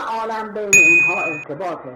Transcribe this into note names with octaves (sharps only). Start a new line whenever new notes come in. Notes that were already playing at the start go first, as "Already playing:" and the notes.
D#7